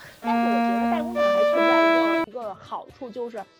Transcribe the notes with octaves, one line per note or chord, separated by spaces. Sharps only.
A#3
D5
E4